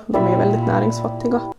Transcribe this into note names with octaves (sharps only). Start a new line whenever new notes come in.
A#2 G3 E4 E5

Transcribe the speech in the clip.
De är väldigt näringsfattiga.